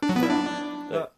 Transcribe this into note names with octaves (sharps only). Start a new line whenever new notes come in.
D4
F#3
B3
E4
D4